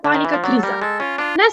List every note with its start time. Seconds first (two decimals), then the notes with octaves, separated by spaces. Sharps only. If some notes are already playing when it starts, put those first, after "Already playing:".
0.04 D3
0.14 D#3
0.25 E3
0.34 F3
0.44 F#3 D5
0.57 A4
0.63 G3 A#4
0.81 G#3 A4
1.00 C#4 F4
1.18 D4 F4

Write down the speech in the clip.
panika, kriza. Ne